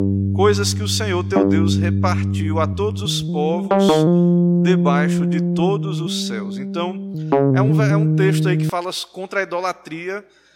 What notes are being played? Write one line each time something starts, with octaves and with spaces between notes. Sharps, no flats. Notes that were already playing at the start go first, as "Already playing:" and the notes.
Already playing: G2
G2
F2
G2
D#3
F3
G3
G3
D#3
F3
D#3
G3
D#3
C#3
C3
D#3
C#3
D#3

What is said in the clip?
coisas que o Senhor teu Deus repartiu a todos os povos debaixo de todos os céus. Então, é um, é um texto aí que fala contra a idolatria.